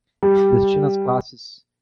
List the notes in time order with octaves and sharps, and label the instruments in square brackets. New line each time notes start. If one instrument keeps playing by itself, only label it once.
[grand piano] G3